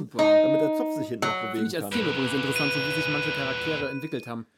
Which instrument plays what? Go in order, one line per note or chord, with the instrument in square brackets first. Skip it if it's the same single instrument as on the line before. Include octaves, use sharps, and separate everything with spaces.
[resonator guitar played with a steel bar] D#4
F#3
[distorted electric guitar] E2 A#2 [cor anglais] B4
[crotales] D#7